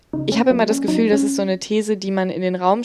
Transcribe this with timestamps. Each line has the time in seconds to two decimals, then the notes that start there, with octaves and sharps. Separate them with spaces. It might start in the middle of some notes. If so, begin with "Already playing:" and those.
0.13 C#3 D#4
0.32 C#4
0.50 F#3 A#3
0.70 C#4
0.88 F#3 D#4
1.12 C#4